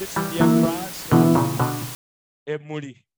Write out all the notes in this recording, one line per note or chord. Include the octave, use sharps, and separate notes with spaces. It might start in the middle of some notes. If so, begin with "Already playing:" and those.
E3 G3
D3 E3 F#3 A#3 E4
B2 D3 E3 B3 E4
A#2 C#3
B2 D3